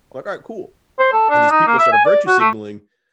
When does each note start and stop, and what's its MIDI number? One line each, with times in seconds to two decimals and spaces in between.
0.99 1.08 72
1.13 1.26 69
1.30 1.47 62
1.50 1.64 63
1.67 1.74 58
1.79 1.88 76
1.92 2.04 80
2.05 2.20 74
2.27 2.38 66
2.40 2.48 57